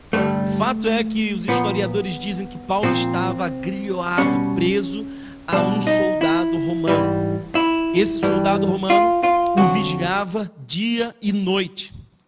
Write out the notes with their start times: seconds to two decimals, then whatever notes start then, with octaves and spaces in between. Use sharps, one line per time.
0.13 G2 D3 G3 A3
1.48 A#2 F3 B3
2.83 A#2 F3 C4
4.18 B2 G3 C#4
5.53 B2 G3 D4
5.87 D#4
6.21 E4
6.88 G#2 E3 G3
7.55 E4
8.23 G2 E3 G3
8.90 F4
9.23 F4
9.57 F2 D3 F#3 F#4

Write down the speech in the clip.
O fato é que os historiadores dizem que Paulo estava agrilhoado, preso a um soldado romano. Esse soldado romano o vigiava dia e noite.